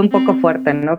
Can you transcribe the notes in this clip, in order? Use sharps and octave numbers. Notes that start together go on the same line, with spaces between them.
C4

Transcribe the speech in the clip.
un poco fuerte, ¿no?